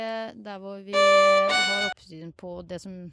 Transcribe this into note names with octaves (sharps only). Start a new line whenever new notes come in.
D5
F#5